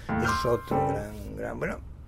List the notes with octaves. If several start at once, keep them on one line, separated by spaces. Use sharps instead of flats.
D#2 A2
C6 D6 E6 F6 G6
C#3 G3 C4 G4 A4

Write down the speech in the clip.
ese es otro gran, gran, bueno,